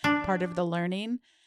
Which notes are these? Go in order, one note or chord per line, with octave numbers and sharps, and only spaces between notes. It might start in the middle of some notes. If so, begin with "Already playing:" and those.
D4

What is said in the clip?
part of the learning.